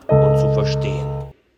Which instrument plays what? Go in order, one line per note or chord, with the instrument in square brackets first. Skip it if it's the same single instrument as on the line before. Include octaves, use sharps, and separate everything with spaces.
[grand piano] C#2 A4 D#5